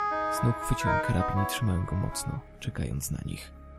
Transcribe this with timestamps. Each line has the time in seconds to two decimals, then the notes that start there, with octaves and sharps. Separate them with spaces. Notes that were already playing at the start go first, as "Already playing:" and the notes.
Already playing: G#4
0.11 D#4
0.36 E4
0.61 E4
0.80 B4
0.86 D#4 A#4
1.03 B4
1.11 B3
1.19 D#5
1.36 E4 C#5
1.61 E4
1.86 G#3
2.11 C#4